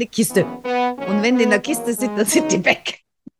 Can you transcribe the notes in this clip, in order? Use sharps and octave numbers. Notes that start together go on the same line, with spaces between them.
F#1 E2 C#3 E3 B3
B3
A#1 G#2 F#3 C#4
B3
E2 D#3 F#3 A#3
G#3
E2 C#3 F#3 D#4